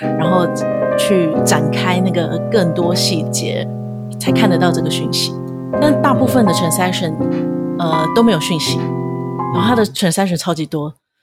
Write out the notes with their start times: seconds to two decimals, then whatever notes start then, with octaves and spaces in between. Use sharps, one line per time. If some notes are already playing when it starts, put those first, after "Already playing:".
Already playing: C3 D#3 G#3 B3 D#5 G5
0.24 C5 D#5
0.61 D#5
0.71 D5
0.82 C5
0.91 D5
1.33 B2 G#3 B3
2.32 D5
2.56 C5 D#5
2.80 B2 G#3 B3 D5
4.27 C3 F3 C4
5.73 B2 G#3 C4 C5 D#5
5.91 C5 D#5
6.10 D5
6.27 C5 D#5
6.46 G#5 C6
7.19 D3 F3 C4
7.93 B5 D6
8.66 C3 F3 B3
9.39 G#5 C6
9.57 B5 D6